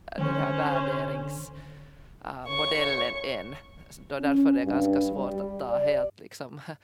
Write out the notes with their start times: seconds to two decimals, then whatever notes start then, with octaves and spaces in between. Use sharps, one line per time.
0.18 D3 C#4 C5
2.46 C#5 C#6
4.20 C#4
4.64 G2
5.13 G3
5.69 D5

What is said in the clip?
det här värderings uh, modellen än. Då därför är det ganska svårt att ta helt liksom,